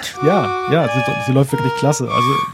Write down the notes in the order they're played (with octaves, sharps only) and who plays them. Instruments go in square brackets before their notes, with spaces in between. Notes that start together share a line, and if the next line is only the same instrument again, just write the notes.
[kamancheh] F#4 D6
D5 G#5
A#4
C#6 D6